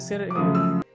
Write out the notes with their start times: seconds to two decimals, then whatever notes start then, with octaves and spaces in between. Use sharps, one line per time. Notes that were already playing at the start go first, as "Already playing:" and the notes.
Already playing: C3 F3
0.30 D6
0.35 F#2 C#3 F3 A3 D#6
0.55 E6